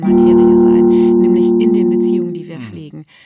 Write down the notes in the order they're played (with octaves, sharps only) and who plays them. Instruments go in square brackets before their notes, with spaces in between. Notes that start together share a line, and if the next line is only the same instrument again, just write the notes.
[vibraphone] G3 A#3 F4